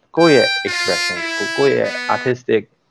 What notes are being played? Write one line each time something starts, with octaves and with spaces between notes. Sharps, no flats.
G5
F4
E4
B3